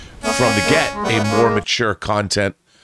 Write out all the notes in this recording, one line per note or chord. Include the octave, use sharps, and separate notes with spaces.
A3 B3 C#4
A#3 C4
G#3 A#3
G#3
G3 A3 B3
A#3
G3 A3
C#4
G#3 A#3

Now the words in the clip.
from the get a more mature content,